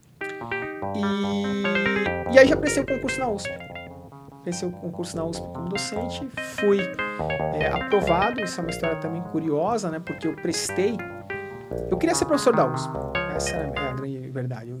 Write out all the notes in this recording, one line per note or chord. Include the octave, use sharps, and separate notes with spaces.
D#4 G4
A#2
G4
D#4
G2
G3
G2
C4
F3 C#5
C5
C4 A#4
G#4
F2 G4
F2
G1
G1 A#4
G1 C5
C3 C5
F2
F2 C#5
F5
F2
F5
C#3
C#3
C#3
G2 G5
G2
G2
G1
F2
C3
C4 F5
F2
C4
C4 D#5
C4 D#5
D#4 C#5
G#3 C5
D#2
C#5
D#2
C#2 D#5
C4 F5
G5
C#2
F5
C4 D#5
C4 D#5
A#1
F5
D#3 C#5
G#2
G#3
G3
D#3
G3
G2 C5
G#4
G3
G4
G2
G#4
G2 G4
C#4
F4
G2
G#3 G4
A#2
A#1
D#2
C#3
G#3
D#3
C3
C#2
F3 C#5
C#2
D#5
C#2
G#3 F5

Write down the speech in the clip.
e, e aí já prestei o concurso na USP. Prestei o concurso na USP como docente, fui é, aprovado. Isso é uma história também curiosa, né? Porque eu prestei. Eu queria ser professor da USP. Essa era a grande verdade.